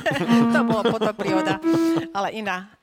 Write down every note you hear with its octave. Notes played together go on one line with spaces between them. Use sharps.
A#3
D#4
E4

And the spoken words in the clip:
to bolo potom príhoda, ale iná.